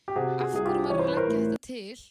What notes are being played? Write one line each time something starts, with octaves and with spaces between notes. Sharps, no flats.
G4
C3 F#4 G#4
F#4 G#4
C2 G#4
F4 G4
E3 C#5
C5
B4
A#4 C5
A2